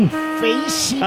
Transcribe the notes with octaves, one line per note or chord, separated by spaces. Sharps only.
D#4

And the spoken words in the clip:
feísima.